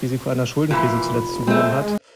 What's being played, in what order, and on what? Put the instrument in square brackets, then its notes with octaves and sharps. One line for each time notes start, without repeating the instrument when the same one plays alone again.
[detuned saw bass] F1 [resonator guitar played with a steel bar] A#2 E3 [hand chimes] F4 B5
[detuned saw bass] G#3 [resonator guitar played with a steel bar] A3 C4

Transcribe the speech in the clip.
Risiko einer Schuldenkrise zuletzt zugenommen hat.